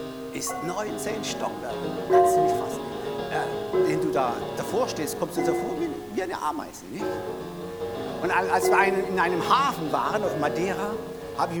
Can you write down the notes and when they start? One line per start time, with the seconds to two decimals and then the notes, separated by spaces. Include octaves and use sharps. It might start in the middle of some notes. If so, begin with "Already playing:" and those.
Already playing: C3 D#3
0.47 C5 F#5 C#6
0.87 G#2 C3
1.08 G#2 C3
1.28 F#2 A#2
1.49 G#2
1.69 C#3 F3
1.82 C3 D#3
1.96 F#2 A#2
2.10 F#2 F#4 C#5 F5 C6
2.24 G#2
2.37 F#2 A#2
2.51 G#2 C3
2.71 A#2 C#3
2.92 G#2 C3
3.05 A#2 C#3
3.19 F#3 A#3
3.32 A#2 C#3
3.52 G#2 C3
3.72 F#2 A#2 F#4 A#4 C#5
3.94 F2
4.14 F#2 A#2
4.27 G#2 C3
4.41 A#2 C#3
4.54 A#2 C#3
4.68 G#2 C3
4.82 F#2 A#2
4.96 G#2
5.16 F2
5.36 F#2 C#4 F4 C5 F#5
5.57 F2
5.77 G#2
6.99 F#2 A#2 D#4 F#4 A#4 C#5
7.13 G#2
7.26 F2
7.40 F2
7.61 F#2
7.80 F#2 A#2
7.94 G#2 C3
8.08 F#2 A#2
8.22 F#2
8.42 F#2
8.62 F#2 F#4 C5 F#5
8.82 F2
9.03 F#2
9.23 A#2 C#3
9.44 F3 G#3
9.57 D#3 F#3
9.71 C3 D#3
9.85 C3 D#3
10.05 A#2 C#3
10.25 F#2 A#2 G#4 C5 D#5
10.46 F#2 A#2
10.61 F#2
10.67 G#2
10.79 F#2
10.93 F2
11.21 F#2
11.35 A#2